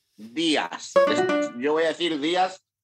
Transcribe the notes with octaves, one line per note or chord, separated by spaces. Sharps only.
C#5
D4
F#4
D4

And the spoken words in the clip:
días. Yo voy a decir días